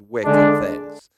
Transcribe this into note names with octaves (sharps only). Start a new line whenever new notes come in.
D3 G#3 D4